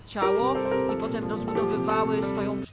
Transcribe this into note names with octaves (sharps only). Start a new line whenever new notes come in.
G3 G4 A#4
C3
G3 A4 C5
C5
C3 G4 A#4
F3 A4
A#2
F3
A#2
A4
F3 G4
C3
F3 A4
C3
G3
C3